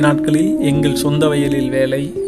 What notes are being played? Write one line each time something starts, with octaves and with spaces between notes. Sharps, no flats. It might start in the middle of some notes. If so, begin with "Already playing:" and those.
Already playing: D#4
C#4
D4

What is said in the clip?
நாட்களில் எங்கள் சொந்த வயலில் வேலை